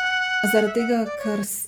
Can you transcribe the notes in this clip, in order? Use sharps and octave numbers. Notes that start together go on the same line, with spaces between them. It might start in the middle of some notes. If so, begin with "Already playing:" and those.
Already playing: F#5
E5
F#5
D5
C#5